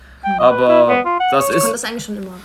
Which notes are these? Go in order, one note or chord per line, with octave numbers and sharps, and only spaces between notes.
G5
D#5
B4
E4
B3
F4
F#5
C#5
C#5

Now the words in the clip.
Hm. Aber das ich ist, konnte das eigentlich schon immer.